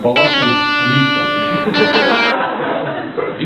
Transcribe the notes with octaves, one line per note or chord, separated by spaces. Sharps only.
E4
D4
C#4
D4
D4
D4
C#4
A#3